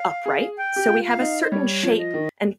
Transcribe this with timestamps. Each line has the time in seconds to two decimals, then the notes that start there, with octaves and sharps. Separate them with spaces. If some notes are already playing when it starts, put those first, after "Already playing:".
Already playing: F5
0.26 G#4
0.57 G5
0.76 G4
0.88 F4
1.04 F5
1.20 D#4
1.42 C5
1.51 G3 C#5
1.83 F3
1.98 D#5
2.14 D#3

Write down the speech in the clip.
upright. So, we have a certain shape and